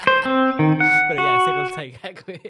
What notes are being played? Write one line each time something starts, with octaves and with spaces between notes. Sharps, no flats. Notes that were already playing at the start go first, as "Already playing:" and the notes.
C5
C4
D#3
F#5
F#4